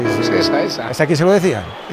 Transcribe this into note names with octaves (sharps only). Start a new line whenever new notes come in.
D2 G#3 E4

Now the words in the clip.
pues esa, esa. ¿Esa quién se lo decía?